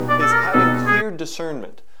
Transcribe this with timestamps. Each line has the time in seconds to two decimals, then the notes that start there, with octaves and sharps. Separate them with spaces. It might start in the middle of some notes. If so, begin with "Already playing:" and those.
Already playing: B2 G3 B3 D#4
0.09 D5
0.21 A4
0.31 A#4
0.53 B2 G3 B3 D#4 A4
0.87 G#4